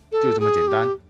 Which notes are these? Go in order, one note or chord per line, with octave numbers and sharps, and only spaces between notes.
A4
G#4
G4